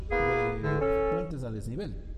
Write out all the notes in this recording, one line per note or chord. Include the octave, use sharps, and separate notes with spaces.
A#3 B3 E4 G#4
E2 D3
C#4 A4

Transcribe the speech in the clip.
de puentes a desnivel.